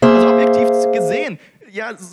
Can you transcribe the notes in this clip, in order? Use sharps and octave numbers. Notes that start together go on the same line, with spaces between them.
A#3 G#4 C5 E5